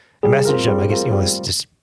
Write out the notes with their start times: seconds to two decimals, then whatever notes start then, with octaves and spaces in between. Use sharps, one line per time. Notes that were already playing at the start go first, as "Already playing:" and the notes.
0.23 G3 G#4
0.45 C4 F4 A#4
0.67 G3 G#4
0.90 C4 F4 A#4
1.11 G3